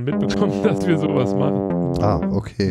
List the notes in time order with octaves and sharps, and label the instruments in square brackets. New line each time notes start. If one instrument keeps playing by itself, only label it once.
[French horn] G2 [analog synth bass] G#3
[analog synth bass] G3
[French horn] F2 [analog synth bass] F3
[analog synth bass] C#3
D#3
G3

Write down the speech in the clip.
mitbekommen, dass wir sowas machen. Ah, Und okay.